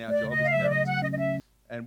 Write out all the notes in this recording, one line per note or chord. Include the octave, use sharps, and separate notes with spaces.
A3 D5
C#3
D#5
C#3 F5
E5
F#3
D5
C#3 D#5
F#3 F#5
C#4 D#5
D#5
C#4 E5